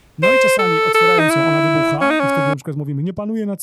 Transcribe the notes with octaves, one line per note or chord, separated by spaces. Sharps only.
C5
A4
A4
D#4
E4
C#4
D#4
C#4